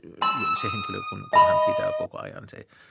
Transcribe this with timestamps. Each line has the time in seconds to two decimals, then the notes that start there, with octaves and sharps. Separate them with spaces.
0.22 C6 E6
0.57 D#6
1.33 D#5 E5 B5